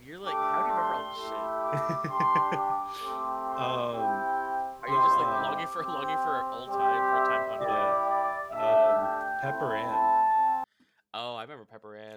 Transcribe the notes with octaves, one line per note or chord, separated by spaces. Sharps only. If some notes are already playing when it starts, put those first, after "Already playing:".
A3 D4 G4 D6
C6
A3 E4 G4
D6
G3 D4 G4 C6
D6
A3 C4 G4
C6
C4 E4 G4 G5
C4 E4 G4 C6
D6
C4 G4
G3 C4 G4
E5
G3 E4 G4 D5
D5
A3 D4 G4 E5
G5
A3 C4 E4
A5
C4